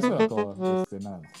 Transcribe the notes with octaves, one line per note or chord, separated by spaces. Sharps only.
B3
A3
G#3
F#3